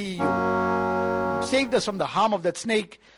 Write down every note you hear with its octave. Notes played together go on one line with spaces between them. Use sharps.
F#2 F#3 A#3 C#4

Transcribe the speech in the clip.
You saved us from the harm of that snake.